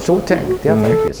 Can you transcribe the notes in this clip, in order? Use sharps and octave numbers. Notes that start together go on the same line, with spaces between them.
F#4
E4
F#4
G#4
A4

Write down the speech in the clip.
Så tänkte jag mm. faktiskt.